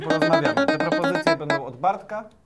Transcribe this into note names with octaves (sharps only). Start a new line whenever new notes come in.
D#4
D#4
E4
D#4
C#4
D#4
D#4
D#4
C#4
D#4
E4
E4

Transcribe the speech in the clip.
porozmawiamy. Te propozycje będą od Bartka,